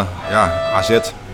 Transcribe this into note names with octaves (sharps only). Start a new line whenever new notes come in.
D5 E5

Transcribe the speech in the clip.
ja, AZ...